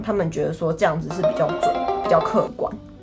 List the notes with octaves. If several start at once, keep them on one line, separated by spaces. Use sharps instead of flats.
F3
D#5
C#4
F4
F5
C4
G4
G#3
A4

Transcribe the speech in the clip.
他们觉得说这样子是比较准的，比较客观。